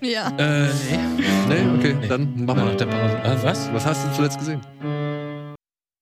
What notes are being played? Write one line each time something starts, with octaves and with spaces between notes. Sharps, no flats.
C#3
D3
E2 E3
G2 G3
B2 B3
G2 G3
A2 A3
A2 A3
C#3
D3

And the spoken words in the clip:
Ja. Äh, nee. Nee, okay, nee. dann mach mal. nach der Pause. Äh, was? Was hast du zuletzt gesehen?